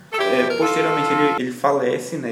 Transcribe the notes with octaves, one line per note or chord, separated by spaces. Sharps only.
A4
E2 E4 G4
F3 C5
A#4
F3 F4 A4
F3
F3